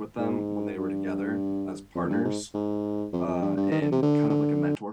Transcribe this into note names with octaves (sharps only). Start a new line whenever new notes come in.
G#2
G2
F2
G2
G#2
G#2
F2
F2
G2
G2
D#3
D3
C3
D3
D3